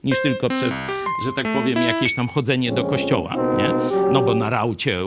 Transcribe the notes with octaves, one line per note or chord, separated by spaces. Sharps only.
C5
C4
C2
G4
C6
A3
E4
C#7
A#1 F2 C#3 G#3 C4 C#4
C#2 B2 A#3 C4 D#4
A#1 F#3 G3 C#4 G4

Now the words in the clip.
niż tylko przez, że tak powiem, jakieś tam chodzenie do kościoła, nie? No bo na raucie